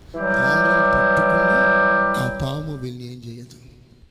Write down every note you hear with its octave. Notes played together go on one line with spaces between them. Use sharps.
E3 F#3 G3 G4